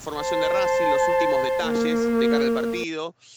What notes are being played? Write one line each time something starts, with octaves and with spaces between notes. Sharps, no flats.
C5 A5
A#3